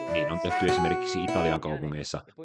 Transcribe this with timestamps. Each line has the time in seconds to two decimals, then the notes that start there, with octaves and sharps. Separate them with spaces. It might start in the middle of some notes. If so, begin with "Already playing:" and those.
Already playing: E4
0.08 D5
0.28 E5
0.48 F#5
0.68 F#4 F#5
0.77 G#5
0.85 F#5
1.28 E4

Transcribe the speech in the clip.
Niin on tehty esimerkiksi Italian kaupungeissa